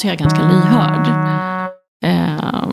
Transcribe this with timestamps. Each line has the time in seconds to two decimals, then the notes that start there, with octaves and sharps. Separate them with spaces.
0.25 D#3 F#3